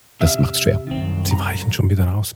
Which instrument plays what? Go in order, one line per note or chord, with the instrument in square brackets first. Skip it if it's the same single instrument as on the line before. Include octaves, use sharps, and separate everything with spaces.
[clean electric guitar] C3 E5 F5
[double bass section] C2 F#2 [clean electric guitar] D#3 C4
[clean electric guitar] A#5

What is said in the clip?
Das macht es schwer. Sie weichen schon wieder raus.